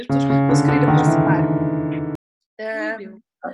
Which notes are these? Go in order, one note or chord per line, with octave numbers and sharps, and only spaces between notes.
C#3
C#3
D3
D3
D#3
E3
D#3